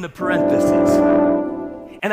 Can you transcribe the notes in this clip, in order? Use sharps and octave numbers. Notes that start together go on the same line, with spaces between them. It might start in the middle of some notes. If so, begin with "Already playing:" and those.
G#2 B2 F#3 C4 D4 E4